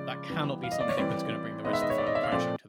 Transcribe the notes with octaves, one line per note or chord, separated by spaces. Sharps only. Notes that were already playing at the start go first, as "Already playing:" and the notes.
Already playing: C#3 F3 G#3 D5
E3 G3 B3
F5
D#5
D5
C#5
E3 G3 C4 D5
D#3 G#3 B3 D#5
E5
D#5
C#5
D5
D#5
E5
F5
A#2 F3 A3 C4 D5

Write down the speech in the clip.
That cannot be something that's going to bring the rest of the phone crashing to